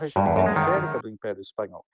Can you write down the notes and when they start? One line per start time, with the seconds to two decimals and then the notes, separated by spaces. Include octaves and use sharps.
0.16 G2
0.26 E2
0.36 F#2
0.46 G#3
0.56 D#3